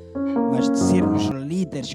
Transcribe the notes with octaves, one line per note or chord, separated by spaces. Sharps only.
C#4
A#3
C#4
F#2
G#2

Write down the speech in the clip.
mas de sermos líderes